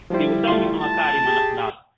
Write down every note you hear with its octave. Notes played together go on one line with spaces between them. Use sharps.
F3 G3 E4 C5
A3 F4 C6
A5
G4 G#4